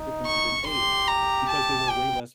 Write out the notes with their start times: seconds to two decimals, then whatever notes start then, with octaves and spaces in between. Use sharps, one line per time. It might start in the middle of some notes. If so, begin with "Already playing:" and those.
Already playing: D#4
0.26 C#6
0.67 G4 C6
1.08 A#5
1.50 A5
1.90 G5